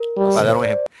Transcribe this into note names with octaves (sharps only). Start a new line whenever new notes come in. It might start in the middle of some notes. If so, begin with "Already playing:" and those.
Already playing: A#4
G3
C5
D5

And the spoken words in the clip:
Así. Para dar un ejemplo.